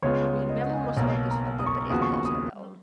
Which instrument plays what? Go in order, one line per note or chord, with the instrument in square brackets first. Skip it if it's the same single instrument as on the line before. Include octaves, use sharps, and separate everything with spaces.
[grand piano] C#2 C#3 G#3 B3 F4 [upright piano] C#5
[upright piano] D#5
F#5
G#5
D#5
[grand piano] B1 B2 A#3 [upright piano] C#5
[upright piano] A#5
D#6
C#6
[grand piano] D#2 C#3 F3 B3 F#4 [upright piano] D#6
[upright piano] C#6
C#6
D#6